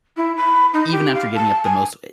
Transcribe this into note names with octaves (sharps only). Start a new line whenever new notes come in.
E4
B5
D#4
G4
F5
A5
G#5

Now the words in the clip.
Even after giving up the most,